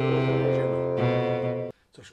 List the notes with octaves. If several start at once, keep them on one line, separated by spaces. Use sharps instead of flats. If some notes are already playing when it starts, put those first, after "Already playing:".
Already playing: C3
E2
E2
F2
B2